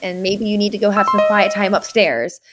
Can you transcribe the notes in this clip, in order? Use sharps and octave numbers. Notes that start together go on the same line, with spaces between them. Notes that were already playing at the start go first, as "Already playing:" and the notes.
E6
C6
D#5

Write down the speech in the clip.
And maybe you need to go have some quiet time upstairs.